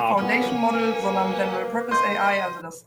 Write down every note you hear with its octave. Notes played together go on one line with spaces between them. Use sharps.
A#3 B3 C#4
B4
D#5 C6 G6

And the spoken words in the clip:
Foundation. Model, sondern General Purpose AI, also das